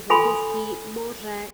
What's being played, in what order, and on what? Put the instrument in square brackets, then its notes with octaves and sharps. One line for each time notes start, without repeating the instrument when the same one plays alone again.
[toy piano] F4 A4 G#5 B5 C6